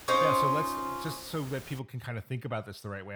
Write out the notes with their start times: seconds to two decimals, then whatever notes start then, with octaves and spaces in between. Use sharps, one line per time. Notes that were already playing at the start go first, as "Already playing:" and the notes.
0.08 C#4 D#4 F4 C5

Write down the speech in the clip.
Yeah. So let's just so that people can kind of think about this the right way